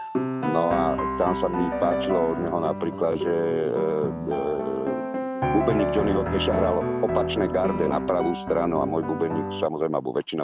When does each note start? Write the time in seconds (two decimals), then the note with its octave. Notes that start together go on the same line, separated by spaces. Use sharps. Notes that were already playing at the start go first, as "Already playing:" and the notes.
Already playing: A5
0.15 C3
0.43 B3
0.71 C2
0.98 C2 C6
1.21 A5
1.26 C2 B5
1.54 B3 A5
1.72 D5
1.82 C2
1.91 D5
2.04 D5
2.09 B3 E5
2.37 G2
2.65 G3
2.92 G2
3.21 G3
3.48 B2
3.76 G3
4.04 E2
4.31 A3 G5
4.59 A3
4.87 C4
5.14 C4
5.42 D2 G5
5.60 E5
5.70 D2
5.79 D5
5.98 E1
6.26 E1
6.53 A3
6.81 B2
7.09 E1 E5
7.36 E1
7.64 G3
7.92 C2
8.20 G3 F#5
8.47 C2
8.75 G2
9.03 B3
9.30 G2 A5